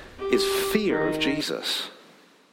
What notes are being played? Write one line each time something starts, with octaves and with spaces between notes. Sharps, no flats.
G4
D#3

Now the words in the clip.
is fear of Jesus.